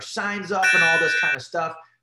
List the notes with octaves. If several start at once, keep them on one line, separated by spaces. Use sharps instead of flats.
F#6 G6 A6 A#6 D7 E7